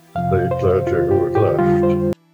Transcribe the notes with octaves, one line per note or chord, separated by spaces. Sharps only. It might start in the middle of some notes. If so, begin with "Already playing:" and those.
F2 C3 F3 F5
C5
F4
G4
G4
F2 D3 G3 F4
C5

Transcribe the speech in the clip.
the clergy who had left.